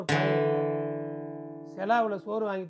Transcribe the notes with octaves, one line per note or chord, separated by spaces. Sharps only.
D3 E3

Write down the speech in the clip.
ஒரு பயம் இல்லை. செலாவில் சோறு வாங்கி